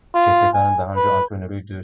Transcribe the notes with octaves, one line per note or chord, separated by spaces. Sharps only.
F4
G#5
B4